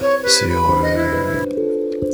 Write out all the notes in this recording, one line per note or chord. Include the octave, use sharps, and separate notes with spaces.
C#5
B4
B5
D#5
E4
E4